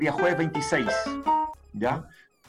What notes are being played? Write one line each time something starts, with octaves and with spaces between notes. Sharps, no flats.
G4
A4
E4
A4 C5 E5
C#4
D#4 A#5